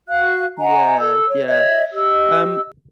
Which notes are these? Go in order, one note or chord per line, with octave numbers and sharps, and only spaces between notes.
F#4 F5 F#6
D#5 F#5 G#5 A#5
A4 E6
C#5
C#5 D#5 E5 G#6
G4 D#5 E6